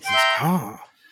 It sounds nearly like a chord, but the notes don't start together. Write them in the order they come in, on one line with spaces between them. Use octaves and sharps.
G5 C6 G6 E5 A#5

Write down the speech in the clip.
so ist. Ah.